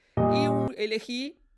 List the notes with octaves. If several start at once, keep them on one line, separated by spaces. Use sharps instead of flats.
A#2 G3 D#5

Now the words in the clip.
Y un- elegí